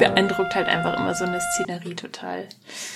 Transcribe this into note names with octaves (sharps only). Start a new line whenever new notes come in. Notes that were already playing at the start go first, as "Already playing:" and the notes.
Already playing: C2 A#2 G3
F5
F5